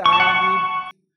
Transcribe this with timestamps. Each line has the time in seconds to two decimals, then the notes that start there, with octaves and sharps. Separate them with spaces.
0.06 C#6
0.13 A5
0.20 F#5
0.27 C#6